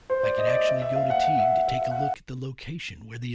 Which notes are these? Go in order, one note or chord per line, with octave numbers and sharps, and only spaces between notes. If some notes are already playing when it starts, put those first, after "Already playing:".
C5
D5
D#5
D5
D#5
E5
E5
F5
F#5
F#5
E5
E5
F5
F#5